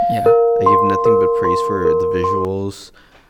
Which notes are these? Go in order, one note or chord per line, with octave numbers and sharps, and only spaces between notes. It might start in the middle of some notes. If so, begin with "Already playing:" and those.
Already playing: F5
A#4
C6
A#4
C6
A#4
C6